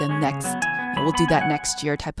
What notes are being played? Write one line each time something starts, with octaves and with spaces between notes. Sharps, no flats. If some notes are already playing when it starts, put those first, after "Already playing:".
Already playing: C#5
G#3 C#4
C#3
F#3 B3
E3 G#5
B3
F#3 B5
B3 B5
F#3 G#5
F#5